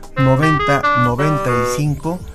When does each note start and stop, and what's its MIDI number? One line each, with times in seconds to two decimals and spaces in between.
0.17 0.37 60
0.42 0.55 67
0.59 0.77 68
0.83 1.06 62
1.19 1.47 55
1.47 1.76 47